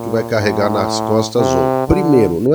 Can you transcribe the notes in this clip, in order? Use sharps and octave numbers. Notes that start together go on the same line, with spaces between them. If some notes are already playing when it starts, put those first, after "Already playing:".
Already playing: A#2
A2
C3
D3